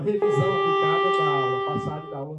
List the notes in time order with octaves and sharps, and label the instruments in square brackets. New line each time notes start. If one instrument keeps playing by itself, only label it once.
[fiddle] G4 [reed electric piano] G#4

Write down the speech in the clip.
revisão aplicada da aula passada e da aula